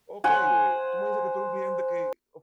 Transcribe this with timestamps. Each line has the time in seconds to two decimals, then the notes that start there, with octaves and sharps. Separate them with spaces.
0.24 C5 F#5 G#5